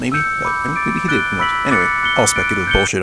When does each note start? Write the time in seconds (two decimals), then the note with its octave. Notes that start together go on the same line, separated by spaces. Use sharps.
0.12 E6 G6 C#7
0.45 B5 D6 G6
0.76 D6 A6 D7
1.08 F#6 A6 D7 G7
1.39 B5 E6 B6 F#7
1.71 D6 F#6 A6 C#7
2.03 F#6 C#7 G7
2.36 F#6 A6 D7
2.67 G6 C#7 G7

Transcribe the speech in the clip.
maybe. But I mean, maybe he did. Who knows? Anyway, all speculative bullshit